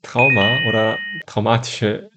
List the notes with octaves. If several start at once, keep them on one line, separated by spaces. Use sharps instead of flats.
D#7
A#6
F#7